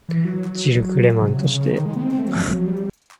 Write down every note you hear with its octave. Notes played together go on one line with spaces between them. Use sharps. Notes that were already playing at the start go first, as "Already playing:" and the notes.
E3
F#3
F#3
C3
C#3
C#3
D#3
G#3
B3
C4
A3
F#3
F3
F#3
G3